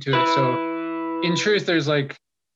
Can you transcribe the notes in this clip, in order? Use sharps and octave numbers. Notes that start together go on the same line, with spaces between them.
E4 B4